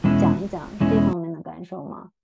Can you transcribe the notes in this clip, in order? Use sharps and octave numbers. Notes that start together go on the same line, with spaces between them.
E2 B2 G#3 C#4 E4
E2 B2 G#3 C#4 E4